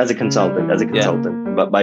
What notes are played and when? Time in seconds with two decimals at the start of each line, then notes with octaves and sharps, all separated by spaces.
0.21 C#3
0.39 G3
0.57 E3
0.75 A#3
0.92 C#3
1.11 A#3
1.29 A#3
1.45 G3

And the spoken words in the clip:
As a consultant, as a consultant, yeah. but by